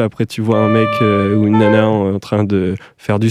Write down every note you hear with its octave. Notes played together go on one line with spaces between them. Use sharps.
D5
A4
C5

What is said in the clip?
Après, tu vois un mec euh, ou une nana en, en train de faire du